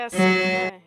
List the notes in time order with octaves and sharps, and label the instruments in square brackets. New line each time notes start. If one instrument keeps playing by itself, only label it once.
[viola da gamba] F#3